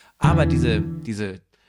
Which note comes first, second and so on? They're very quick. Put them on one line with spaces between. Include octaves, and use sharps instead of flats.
D3 F3 E2 E3